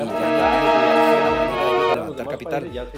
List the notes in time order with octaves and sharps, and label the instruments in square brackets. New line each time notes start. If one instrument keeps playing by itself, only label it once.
[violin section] A#3 D#4 A#4 E5 G#5
F#4 A#4 D#5